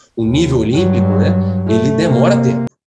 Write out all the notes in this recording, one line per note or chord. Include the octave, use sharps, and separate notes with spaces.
D#2
G2 F#3
A3
C3 A#3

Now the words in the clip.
um, nível olímpico, né, ele demora tempo,